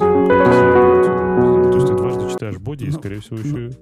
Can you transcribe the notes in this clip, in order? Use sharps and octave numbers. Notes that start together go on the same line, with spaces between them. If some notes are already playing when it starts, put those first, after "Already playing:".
Already playing: F#3 G#4
C#4
B4
C#5
B2
B4
B2 F#4
F#3
B2